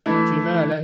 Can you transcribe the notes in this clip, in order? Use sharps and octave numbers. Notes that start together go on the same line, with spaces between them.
E3 A3 E4